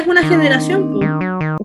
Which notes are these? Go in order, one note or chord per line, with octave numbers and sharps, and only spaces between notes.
D#4
D#3 D4
C4
A#3
C4
D#4
D4
D#3
F#3
D#3